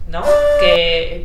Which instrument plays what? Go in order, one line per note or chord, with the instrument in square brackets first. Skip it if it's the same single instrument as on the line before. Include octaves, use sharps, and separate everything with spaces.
[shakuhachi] D5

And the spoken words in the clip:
¿no? Que,